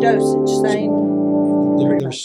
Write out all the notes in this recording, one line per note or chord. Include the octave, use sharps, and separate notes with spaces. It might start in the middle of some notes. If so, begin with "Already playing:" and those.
Already playing: D2 D3 A3 C4 G4
A2 E3 G3 D4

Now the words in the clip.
dosage. Same. They're, pretty they're much.